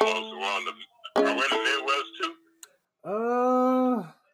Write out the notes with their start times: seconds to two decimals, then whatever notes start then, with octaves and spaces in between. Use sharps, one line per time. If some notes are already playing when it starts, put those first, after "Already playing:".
0.01 A3
1.16 G#3 C#4 F4
1.52 E4 A4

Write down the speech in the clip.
So we're on the. Are we in the Midwest too? Uh,